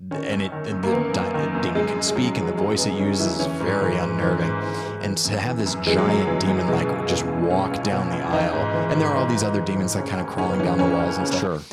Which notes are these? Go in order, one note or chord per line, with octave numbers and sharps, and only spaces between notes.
D#3 C#4
F#2
D#3
F#2
A#3
D#3 B3
F#2
D#3
F#2
F#2 G#3
F#2
G#3
C#3 F#3
E3
F#2 G#3
F#2 B3
C#3 C#4
E3 E4
E3 C#4
G#2
E3
G#2
E3
G#2
E3
G#2
E3
F#2
E3
F#2
E3 G#3
F#3
F#2 G#3
E3
F#2
B2 G#3
C#2
B2
C#2
B2 C#4
C#2
B2
C#2
E3 D#4
G#2
E3
G#2
E3 D#4
G#2
E3
G#2
D#2 C#4
D#2
C#3 C#4
B3
E3 C#4
D#2 C#4
D#2
C#3